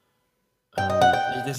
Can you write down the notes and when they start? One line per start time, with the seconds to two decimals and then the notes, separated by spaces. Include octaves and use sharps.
0.78 G5
0.90 D#5
1.01 F#5
1.13 G5